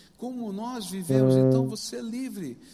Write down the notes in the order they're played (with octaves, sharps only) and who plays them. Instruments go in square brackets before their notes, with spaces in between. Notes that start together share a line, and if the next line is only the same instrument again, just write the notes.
[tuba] C3